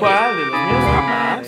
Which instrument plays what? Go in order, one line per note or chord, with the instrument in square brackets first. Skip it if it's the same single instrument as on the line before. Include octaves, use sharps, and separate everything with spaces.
[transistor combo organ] G4 A#4 [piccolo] D6
[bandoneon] C#3 G#5 B5 [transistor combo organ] D#4 A4 [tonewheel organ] D#6
[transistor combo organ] E2 B2 G#3 [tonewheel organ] B3 F#4
[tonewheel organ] D2 G4 C6
[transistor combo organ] A#3 A#4 B4 [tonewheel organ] E5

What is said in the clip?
cuál? ¿De los míos Oye, jamás?